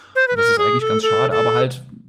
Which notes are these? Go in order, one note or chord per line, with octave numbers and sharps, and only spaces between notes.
C5
B4
A#4
G#4
A4
A4
A4